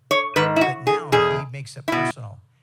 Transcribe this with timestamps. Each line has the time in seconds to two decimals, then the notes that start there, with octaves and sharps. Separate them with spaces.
0.11 C#5
0.36 G#2 D#3 B4
0.56 E4
0.61 F#4
0.87 G#4
1.12 E2 B2 G#4
1.88 B2 E4